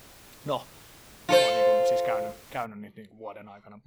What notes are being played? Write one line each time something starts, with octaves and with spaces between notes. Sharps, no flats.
F4 A4 C5